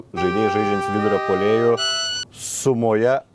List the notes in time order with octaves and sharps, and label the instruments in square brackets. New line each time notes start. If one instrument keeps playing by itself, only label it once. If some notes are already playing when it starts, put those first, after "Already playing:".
[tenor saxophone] G4 [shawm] G5
[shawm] D#5
[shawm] E5 [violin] F#6